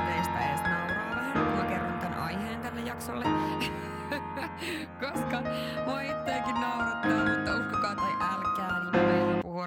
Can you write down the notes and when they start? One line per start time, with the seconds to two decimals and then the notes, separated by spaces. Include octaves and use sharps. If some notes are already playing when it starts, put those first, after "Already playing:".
Already playing: F1 F2 D#3 G#5 A#5
0.17 A#5
0.41 G#5
0.65 G#6
0.89 G#6
1.12 F6
1.35 F1 D#2 D#3 A#3 F4 D#6
3.24 F2 D#3 G#3 D#4 A#5
5.13 D#2 D#3 C4 D#4 G#5
5.45 D#5
5.77 D#5
6.09 D#5
6.26 F5
6.32 G#5
6.44 C6
6.56 A#5
6.80 F6
7.03 G#2 D#3 C4 D#4 G#6
7.18 F6
7.26 G#6
7.50 F6
7.74 D#6
7.98 C6
8.21 D#6
8.45 D#6
8.69 F6
8.93 G#1 G#2 F3 C4 F4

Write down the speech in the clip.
teistä edes nauraa vähän, kun mä kerron tämän aiheen tälle jaksolle. Koska mä itseäkin naurattaa, mutta uskokaa tai älkää, niin mä meinaan puhua